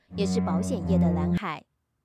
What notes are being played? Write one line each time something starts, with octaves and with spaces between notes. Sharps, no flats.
F#2
F2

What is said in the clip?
也是保险业的蓝海。